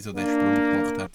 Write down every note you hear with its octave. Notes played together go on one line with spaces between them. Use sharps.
A#3 D4